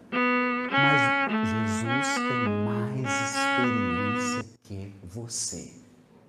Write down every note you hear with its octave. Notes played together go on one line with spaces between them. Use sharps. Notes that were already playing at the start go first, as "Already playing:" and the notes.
B3
C#4
A3
C#4
B3
G#3
C#4
C#4
B3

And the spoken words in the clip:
mas Jesus tem mais experiência que você.